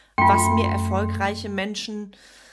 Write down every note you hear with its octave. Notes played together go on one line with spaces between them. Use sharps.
F#2 A3 F4 G5 C6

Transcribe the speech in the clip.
was mir erfolgreiche Menschen,